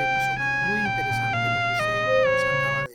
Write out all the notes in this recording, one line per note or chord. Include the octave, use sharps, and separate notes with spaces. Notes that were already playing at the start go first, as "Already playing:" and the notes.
Already playing: C3 F4 G5
G3
C#4 G#5
G3
A#2 G5
A#2
A#2 F5
A#2
G3 D#5
C4
G3 C#5
C#3